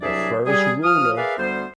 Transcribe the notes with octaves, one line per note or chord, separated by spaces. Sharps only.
C2 F#3 D4 G#4 D5 E5
G3 G#4
F3 D#6 F6
G#4 A#4 B4 D5 E5 F5
D2 G3 B3 C5